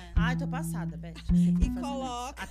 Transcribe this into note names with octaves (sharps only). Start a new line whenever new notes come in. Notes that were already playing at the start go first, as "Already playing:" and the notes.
E3
F3
B3